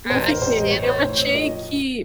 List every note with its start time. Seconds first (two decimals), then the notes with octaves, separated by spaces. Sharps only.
0.10 A1 C5
0.27 A#4
0.42 A1 C5
0.57 D#5
0.70 A1 C#5
0.84 C5
0.96 C#5
1.04 A2
1.35 F3 D#5